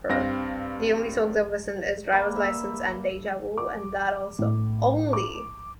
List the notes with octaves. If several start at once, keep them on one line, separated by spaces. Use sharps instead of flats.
G2 C4 F5 A#6
G3 A#3 B4
E5
D6
A2
D6